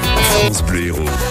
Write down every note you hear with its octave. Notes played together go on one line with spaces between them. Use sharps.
B3
A3
G#3 B3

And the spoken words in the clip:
France Bleu Héros